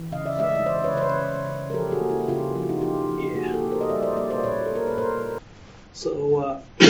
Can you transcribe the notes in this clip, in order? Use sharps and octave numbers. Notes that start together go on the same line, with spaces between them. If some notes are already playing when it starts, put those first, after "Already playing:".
Already playing: E3
C#3 D#5 F5
D5 E5
G#3 D5 E5
D#5
E3 C5 D5
B4 C#5
C#3 C5
B4 C#5
C#3
C#3
A#4
F3 G4 A4
F#4 G#4
A#3
E4 F#4
C#3 F4 G4
F3 F4
F#4
D#4 F4
F3 F4 G4
F3
A#3 F#4 G#4
G4 A4
A#3
A#4 C5
D#5
G3 D5 E5
C5 D5
A#3 C5 D5
C5 D5
A#2 B4 C#5
A4
A#2 A#4
B4
A#2 A#4 C5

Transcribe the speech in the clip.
So yeah. Um, so uh,